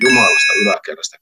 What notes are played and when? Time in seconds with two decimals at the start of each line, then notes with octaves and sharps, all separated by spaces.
0.01 C#7
0.05 G#6
0.10 E7
0.14 D#7